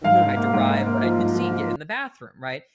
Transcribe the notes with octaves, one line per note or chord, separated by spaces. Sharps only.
G#2 F5
G#2
A#3
G#2
G#2
A#3
F3
G#2
F3
F3